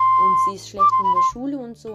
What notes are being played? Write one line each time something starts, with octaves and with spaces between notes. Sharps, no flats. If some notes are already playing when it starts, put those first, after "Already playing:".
Already playing: C6
D6
C6
B5
C6